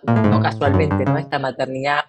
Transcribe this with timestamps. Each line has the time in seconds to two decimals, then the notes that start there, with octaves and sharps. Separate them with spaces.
0.08 A#2
0.16 A2
0.24 G#2
0.32 A2
0.65 G2
0.74 F#2
0.91 G2
1.07 C#3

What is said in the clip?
no casualmente, ¿no? Esta maternidad